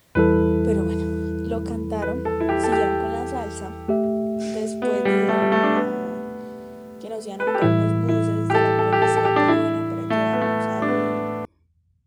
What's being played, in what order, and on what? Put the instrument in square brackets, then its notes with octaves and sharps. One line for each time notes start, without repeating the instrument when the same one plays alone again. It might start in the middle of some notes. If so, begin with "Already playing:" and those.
[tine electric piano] E2 E3 G3 E4 A4 [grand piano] B4
[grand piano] B4
A4
E4
G4
A4
G4
[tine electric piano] A3 G4 E5
[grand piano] B3
G3
A3
G3
A3
D4
B3
B4
A4
G4
[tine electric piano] A2 E3 G3 [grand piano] E4
[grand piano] E4
G4
A4
A4
G4
A4
A4
G4
D4
E4
A3
B3
A3
D4
B3